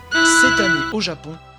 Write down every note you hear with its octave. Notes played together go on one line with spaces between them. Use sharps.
E4 F#6